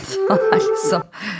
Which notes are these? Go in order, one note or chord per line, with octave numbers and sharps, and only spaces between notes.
G4
C5
A4
G4
A4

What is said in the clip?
Så det er liksom